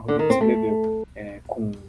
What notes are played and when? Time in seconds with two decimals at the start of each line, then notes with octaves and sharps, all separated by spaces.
0.08 D3
0.19 D#3
0.30 C4
0.41 A3